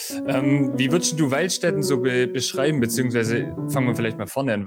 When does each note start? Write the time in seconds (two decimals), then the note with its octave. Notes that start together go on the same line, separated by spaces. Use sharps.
0.10 C#4
0.25 C#4
0.41 D4
0.57 C#4
0.73 B3
0.89 B3
1.67 G3
1.84 F#3
2.54 F#3
2.62 E3
2.78 A#2
2.94 A#2
3.09 B2
3.26 C#3
3.41 E3
3.57 D3
3.73 C#3
3.89 E3